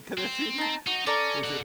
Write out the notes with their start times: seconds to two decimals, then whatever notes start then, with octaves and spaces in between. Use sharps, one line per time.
0.18 C4
0.58 D#4 A5
0.87 D#4 F#4
1.07 C#4 A4 D5 A#5
1.44 B2 F#5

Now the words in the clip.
qué decir. Dice,